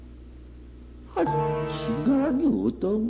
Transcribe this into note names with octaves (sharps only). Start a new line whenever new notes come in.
D3 D#3 A3 E4